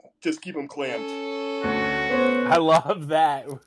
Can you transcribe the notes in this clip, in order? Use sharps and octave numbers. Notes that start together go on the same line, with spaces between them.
C#4 A4
D2 F#4
B3 C5 C#5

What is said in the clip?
just keep them clamped. I love that.